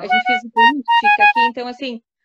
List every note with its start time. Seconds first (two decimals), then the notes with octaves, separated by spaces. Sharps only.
0.09 F#5
0.25 F#5
0.57 A#5
0.88 A#5
1.04 G#5
1.19 G#5
1.35 A#5